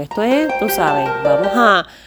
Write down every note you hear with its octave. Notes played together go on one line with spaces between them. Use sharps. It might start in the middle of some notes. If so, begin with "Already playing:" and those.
A#5
C5
G5
G4
A5
A#4
D5
G4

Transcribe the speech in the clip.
Esto es, tú sabes, vamos a,